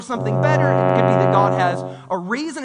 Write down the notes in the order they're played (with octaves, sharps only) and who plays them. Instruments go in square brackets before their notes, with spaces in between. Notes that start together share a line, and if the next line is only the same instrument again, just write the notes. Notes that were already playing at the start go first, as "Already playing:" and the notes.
[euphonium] F#2 [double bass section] C3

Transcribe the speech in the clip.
something better. It could be that God has a reason.